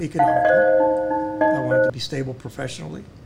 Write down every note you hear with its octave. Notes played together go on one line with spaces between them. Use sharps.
D#4 F5
D#5
D5
C5 D#5
D#4
D#4
D#4 D#5
C5